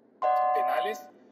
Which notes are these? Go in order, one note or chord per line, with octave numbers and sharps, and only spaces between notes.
D5 D#5 F#5 C6